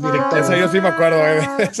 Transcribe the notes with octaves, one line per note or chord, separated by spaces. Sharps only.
C4
C#4
E4
E4
C#4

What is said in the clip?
directores. Esa yo sí me acuerdo. Eh.